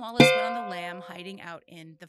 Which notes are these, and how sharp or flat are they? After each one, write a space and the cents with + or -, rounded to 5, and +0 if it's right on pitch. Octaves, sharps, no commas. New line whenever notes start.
C5 -20 F5 +35 D6 +35